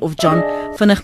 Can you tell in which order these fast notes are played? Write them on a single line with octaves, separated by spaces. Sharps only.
E5 D#5 D4 G#4